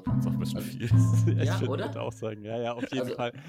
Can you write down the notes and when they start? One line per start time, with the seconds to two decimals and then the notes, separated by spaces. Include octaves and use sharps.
0.07 C3 G#3 B3
0.91 A2 F3 C4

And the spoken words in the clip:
Das ist auch ein bisschen also, viel. ja, ich oder? auch sagen, ja, ja, auf jeden also, Fall.